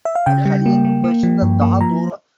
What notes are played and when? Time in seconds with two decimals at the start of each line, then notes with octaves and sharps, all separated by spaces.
0.05 E5
0.15 F5
0.26 C#3 G5
0.45 G3
0.66 A#3
0.85 A#3
1.04 A#3
1.23 F3
1.42 G2
1.61 A#3
1.81 F3 A#5